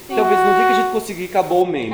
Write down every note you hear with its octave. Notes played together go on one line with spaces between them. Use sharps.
F#4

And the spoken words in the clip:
Sim. Talvez no dia que a gente conseguir, acabou o meme.